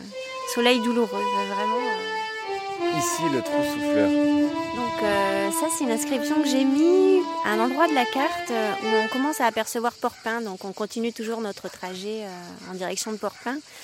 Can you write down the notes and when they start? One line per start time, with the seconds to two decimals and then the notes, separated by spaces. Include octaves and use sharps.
0.11 C5
0.45 B4
1.12 B4
1.79 A4
2.46 G4
2.79 F4
3.13 E4
3.46 D4
4.47 E4
5.81 D4
6.15 D4
7.15 E4
7.48 F4
7.82 A4
8.15 F4
8.49 G4
8.82 A4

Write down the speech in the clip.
soleil douloureux, vraiment. Ici, le trou souffleur. Donc euh, ça, c'est une inscription que j'ai mis à un endroit de la carte euh, où on commence à apercevoir Porpin. Donc on continue toujours notre trajet euh, en direction de Porpin.